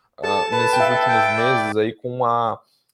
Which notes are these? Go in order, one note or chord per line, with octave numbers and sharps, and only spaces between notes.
A4 A5
B4 A5
G5
A4 E5
G5
D5